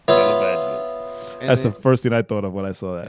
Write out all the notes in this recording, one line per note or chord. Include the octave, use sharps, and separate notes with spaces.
B3 F4 B4 C#5 E5